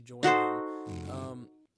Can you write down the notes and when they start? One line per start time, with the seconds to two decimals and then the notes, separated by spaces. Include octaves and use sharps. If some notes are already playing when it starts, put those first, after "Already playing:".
0.23 D#4 F#4 A4 C5